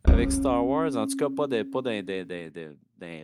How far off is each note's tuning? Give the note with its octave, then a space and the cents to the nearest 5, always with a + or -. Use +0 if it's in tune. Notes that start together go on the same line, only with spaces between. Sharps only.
C#4 -30